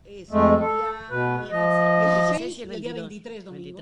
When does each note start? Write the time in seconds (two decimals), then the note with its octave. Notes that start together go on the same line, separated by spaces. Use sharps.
0.31 F2 G#3 A3
0.60 A4
1.10 B2 B4
1.51 F3 D#5